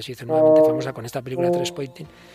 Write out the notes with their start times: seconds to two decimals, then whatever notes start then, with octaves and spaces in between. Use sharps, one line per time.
0.29 D#3
1.36 F3